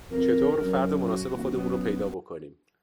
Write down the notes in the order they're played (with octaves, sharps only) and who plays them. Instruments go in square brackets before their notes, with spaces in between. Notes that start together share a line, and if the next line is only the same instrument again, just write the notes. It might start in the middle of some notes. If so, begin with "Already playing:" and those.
[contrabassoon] F2 [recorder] A#4
[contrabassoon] F#2
[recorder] F#4
[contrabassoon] D#1
[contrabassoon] F#2 [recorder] B3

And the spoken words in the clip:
چطور فرد مناسب خودمون رو پیدا بکنیم؟